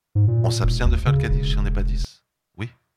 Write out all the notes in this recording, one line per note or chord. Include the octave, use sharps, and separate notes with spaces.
G#2
A#2
E1
D2
C#3
E1